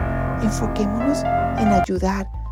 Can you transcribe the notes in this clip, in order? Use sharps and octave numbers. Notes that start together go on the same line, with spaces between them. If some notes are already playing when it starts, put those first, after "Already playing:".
Already playing: F1 E3
F1
F1
F1 E5
F5
F1
G5
F5